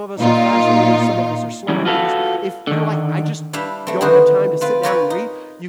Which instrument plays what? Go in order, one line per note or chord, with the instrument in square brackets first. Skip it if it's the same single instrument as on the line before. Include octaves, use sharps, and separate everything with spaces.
[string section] A#2 D#4 F4
[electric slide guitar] F#2 C#3 E3 G3
F4 F#4 A4 B4 F5
D3 D#3
[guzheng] G3 D4 E4 G4 E5 F5
G3 A3 C4
D3 D#3 B3 D#4 F#4 C5
C4 F4 B4
F4 G4 A#4 B4 C#5 D5
D#4